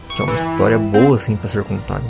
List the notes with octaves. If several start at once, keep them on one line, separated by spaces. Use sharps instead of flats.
C#6
E3
C4